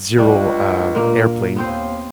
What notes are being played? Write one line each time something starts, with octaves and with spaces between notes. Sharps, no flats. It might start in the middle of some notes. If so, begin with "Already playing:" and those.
C#2 G3 D4
A#2 A#3
D#2 B3 C4 C5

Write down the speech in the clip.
zero uh, airplane,